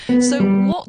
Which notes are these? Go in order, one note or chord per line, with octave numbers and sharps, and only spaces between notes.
B3
G3